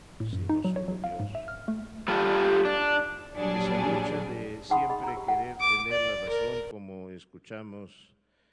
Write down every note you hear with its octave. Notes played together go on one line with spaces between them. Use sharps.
A2
F#2
D#4
F#3
C#5
F#3
F5
G#2
E5
F6
A3
G3 F4 A4
D4
A#1 F#3 G3 D4 G#4
D#4 G#4 F#5 B5 C6 D#6
G#4 D#5 B5
A#5 E6
G4
F#5
D6
D5
A#4